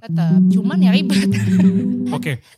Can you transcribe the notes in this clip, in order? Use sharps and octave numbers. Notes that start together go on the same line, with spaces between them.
E3
F#3
G3
F#3
G3
G3
A2
F#3
G3
B3
B3